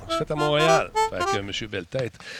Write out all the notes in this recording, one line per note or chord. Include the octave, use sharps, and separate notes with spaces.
E4
F4
F4
G4
A4
F4
G4